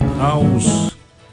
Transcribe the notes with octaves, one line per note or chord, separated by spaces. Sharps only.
D2 C#3
G#2 F#3 A#3
E3 G#3 A3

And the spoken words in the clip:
aos